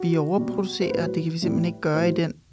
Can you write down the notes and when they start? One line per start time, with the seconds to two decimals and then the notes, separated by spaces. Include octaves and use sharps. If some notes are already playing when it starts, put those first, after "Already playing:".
Already playing: F#4
0.37 B2 G3
0.82 C5
0.89 A2 F#3 B4
1.42 A2 G3
1.94 A2 F#3 C5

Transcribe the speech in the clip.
Vi overproducerer, det kan vi simpelthen ikke gøre i den